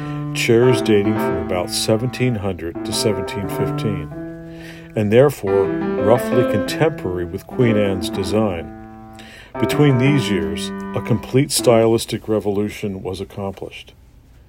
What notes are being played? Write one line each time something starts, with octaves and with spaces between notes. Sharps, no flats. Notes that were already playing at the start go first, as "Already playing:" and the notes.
Already playing: D3
C3
A2
A2
C3
A2
A2
C3
C3
C3
D3
C3
D3
E3
G3
E3
G3
C4
A3
C4
C4
E3
G3
D4
C4
A2
A2
G2
A2
C3
D3
C3
G2
A2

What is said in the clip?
chairs dating from about 1700 to 1715 and therefore roughly contemporary with Queen Anne's design. Between these years, a complete stylistic revolution was accomplished.